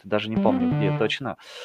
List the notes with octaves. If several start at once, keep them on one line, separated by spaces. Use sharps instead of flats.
G3
C4
B3
D3